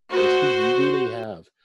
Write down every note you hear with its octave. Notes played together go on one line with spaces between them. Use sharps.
F#4 C5